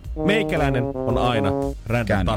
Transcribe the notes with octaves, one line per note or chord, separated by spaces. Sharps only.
D#3
C#3
C3
C#3